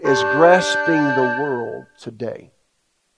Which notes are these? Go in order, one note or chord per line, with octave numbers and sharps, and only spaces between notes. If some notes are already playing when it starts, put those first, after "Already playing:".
D4 G4 G6